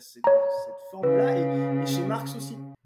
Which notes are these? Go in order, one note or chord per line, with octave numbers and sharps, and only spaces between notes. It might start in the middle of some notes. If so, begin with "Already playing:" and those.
C#5 A#5
C#3 B4